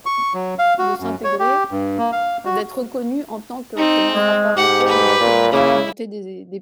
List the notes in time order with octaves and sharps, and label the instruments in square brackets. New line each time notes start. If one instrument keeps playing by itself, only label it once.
[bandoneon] C#6
F#3
F5
F#4
F#2
C#5
G4
G2
A#3
F5
F#4
[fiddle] C4 [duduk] D#4
[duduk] G#3
[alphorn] G#2 [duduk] G4 [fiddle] F#5
[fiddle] B4
[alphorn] A#2
[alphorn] C#3 [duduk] A#3 [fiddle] E4